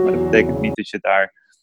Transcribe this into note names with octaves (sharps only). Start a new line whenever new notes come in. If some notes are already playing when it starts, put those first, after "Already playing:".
Already playing: F#3 F#4
E2
E2
C#3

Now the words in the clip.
Maar dat betekent niet dat je daar